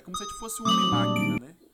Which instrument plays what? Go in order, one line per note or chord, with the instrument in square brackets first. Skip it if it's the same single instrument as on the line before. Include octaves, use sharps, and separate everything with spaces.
[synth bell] D#6
[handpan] F#3 A3 C4 [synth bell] D6 D#6 F#7
[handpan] A#2 G3 D4
[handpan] D#3 G3 C4 [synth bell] D7